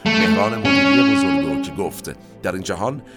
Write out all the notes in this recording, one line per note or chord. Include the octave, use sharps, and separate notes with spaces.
A3
C#4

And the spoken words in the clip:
مهران مدیری بزرگو که گفت در این جهان